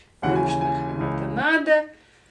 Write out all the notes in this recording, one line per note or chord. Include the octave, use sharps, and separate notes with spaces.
D#2 C#3 E3 F#5
G#5
G#5
G#5
C#2 C#3 E3